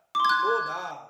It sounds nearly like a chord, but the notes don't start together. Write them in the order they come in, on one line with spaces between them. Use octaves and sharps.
D6 C6 G#6 F#6